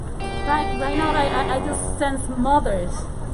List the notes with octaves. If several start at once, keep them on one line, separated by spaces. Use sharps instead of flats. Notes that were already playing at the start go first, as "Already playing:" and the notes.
A#2 G4
F#2 B2 D#4 G#4